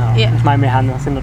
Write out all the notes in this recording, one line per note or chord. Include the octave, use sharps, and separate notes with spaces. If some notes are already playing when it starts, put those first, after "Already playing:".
Already playing: A#2
C3
C#3